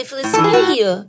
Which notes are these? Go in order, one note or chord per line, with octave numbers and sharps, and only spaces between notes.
A2
A4
E3
G#4
A2 F#4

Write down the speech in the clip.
e falou assim: e aí?